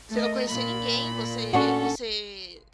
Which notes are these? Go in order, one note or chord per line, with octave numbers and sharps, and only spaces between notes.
A3 A#4 D#5
A#2 B5
C#4 D4 F#4 A4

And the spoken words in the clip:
Você não conhecia ninguém, você. você.